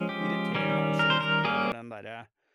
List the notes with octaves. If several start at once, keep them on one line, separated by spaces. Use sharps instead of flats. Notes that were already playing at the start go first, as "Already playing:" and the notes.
Already playing: F3 G#3 C#4
G4
D#3 G3 C#4
A#4
C5
A#4
G3 A#3 C#4 G#4